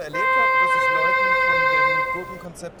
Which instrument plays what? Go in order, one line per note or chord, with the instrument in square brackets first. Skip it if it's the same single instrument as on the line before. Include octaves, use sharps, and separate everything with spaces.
[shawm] C5